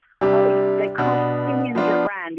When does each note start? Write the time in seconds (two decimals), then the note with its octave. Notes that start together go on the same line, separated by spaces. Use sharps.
0.21 C3 G3 D4 G4
0.98 B2 B3 D4
1.75 F3 B3 D4 F4